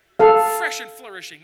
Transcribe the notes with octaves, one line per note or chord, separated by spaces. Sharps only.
A4 F5